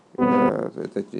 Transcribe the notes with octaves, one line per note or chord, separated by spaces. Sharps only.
B2 G3 B3 C4 G4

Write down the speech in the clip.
э, это